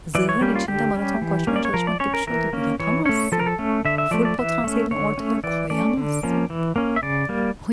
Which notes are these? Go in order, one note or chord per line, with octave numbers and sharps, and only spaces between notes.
E3 D5
C#5
G3 A#3 C#4 G4
F4
D3 G4
G3 C#4
E3
A#3 C#4
D5
C#5
F3 A#4
D5
C#4 C#5
A#4
E3 A#4
A#3 C#4
E3 C#5
A3 C#4 C#5
F3 A4
A#4
A4
A3 C#4
D3 E5
E5
F3 A3 D5
D5
E3 E5
A3 C#4
D3 C#5
A3 C#4
E3 D5
A3 C#4 D5
D3
F3 A#3 C#4
E3
A#3 C#4
E5
C#3 D5
G3 A#3